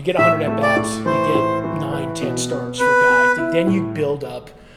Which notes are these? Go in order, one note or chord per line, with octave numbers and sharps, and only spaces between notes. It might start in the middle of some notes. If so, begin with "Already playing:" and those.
A2 E5
A3
D5
A2
E3 C5
A2
E3
B4
B2
B3
B3 B4
B3
E4
A2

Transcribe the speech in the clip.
You get 100 at bats, you get nine, 10 starts for a guy. I think then you build up